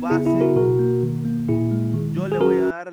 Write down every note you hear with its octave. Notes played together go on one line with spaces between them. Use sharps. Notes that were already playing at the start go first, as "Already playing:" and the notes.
Already playing: B3
C#3 E4 G#4
E4 G#4
F#3
F#4 A#4
B2 F#4 A#4
A#3
D#3
A#3
A#2 E4 G#4
G#3
D#3
F#3
G#4
C#4 F#4 A#4